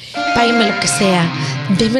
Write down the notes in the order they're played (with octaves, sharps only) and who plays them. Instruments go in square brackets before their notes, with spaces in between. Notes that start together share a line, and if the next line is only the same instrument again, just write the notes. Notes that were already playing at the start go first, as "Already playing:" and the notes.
[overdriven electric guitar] D4 [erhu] F5
[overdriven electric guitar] D#4
C4
A#3
G#3
G3
C3
D3
F3
D#3
C3
D3
C3
D3
C3
D3